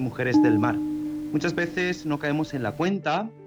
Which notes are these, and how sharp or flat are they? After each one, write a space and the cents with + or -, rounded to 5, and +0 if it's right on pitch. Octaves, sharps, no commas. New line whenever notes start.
D#4 -45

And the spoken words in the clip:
mujeres del mar. Muchas veces no caemos en la cuenta